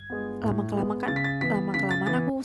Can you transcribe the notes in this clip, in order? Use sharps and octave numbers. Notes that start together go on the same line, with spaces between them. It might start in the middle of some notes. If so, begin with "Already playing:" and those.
Already playing: G#6
G#3 B3
A2
G#3 B3
C#3 A6
B6
A6
E3 B3 B6
C#3 B6
A6
E3 B3 A6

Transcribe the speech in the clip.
lama kelamaan kan lama kelamaan aku